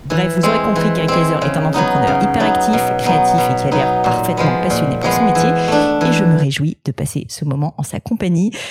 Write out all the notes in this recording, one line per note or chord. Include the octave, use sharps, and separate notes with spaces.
E3
G#3 C4
E3
G#3 C4
C#3
F#3 B3 D#4
C#3
F#3 B3 D#4
B2
F#3 B3 D#4
B2
F#3 B3 D#4
A#2
F3 G#3 B3
A#2
F3 G#3 B3
E3
A3 D4
E3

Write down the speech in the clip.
Bref, vous aurez compris qu'Eric Kaiser est un entrepreneur hyperactif, créatif et qui a l'air parfaitement passionné par son métier. Et je me réjouis de passer ce moment en sa compagnie.